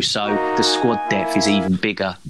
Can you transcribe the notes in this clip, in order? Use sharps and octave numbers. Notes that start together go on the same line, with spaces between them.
A#3 D#4 F#4 A#5
G#5
A#3 E4